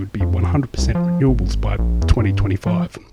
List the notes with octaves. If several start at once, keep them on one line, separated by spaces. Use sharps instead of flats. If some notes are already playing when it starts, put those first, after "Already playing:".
F2
C2
F3
G#1
A#1
E2
G2
F3